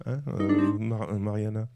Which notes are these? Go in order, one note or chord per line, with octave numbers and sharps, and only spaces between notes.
D#4
D4
C4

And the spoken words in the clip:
Hein, oui. Mar Mariana.